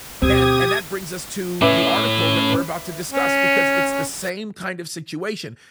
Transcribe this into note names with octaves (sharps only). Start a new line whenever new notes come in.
D2 B2 C4 G4 D#6 G#6
A2 C#4 B4 E5 D6
C#4